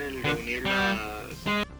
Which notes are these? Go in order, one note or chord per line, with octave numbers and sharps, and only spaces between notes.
D3
G3
G#3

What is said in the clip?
el reunir las